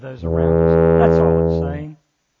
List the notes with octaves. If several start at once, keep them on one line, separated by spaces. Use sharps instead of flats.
E2